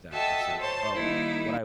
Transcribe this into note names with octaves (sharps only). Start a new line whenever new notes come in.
F#4 A4 D#5 E5 G5 A5
C5 C#5 A5 C6
D#3 G3 A#3 D#4 E4